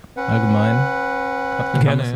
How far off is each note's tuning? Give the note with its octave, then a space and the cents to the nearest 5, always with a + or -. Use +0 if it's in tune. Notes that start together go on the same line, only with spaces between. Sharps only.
C#4 -40 B4 +0 F#5 +0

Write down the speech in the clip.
allgemein Katrin Gerne, ja.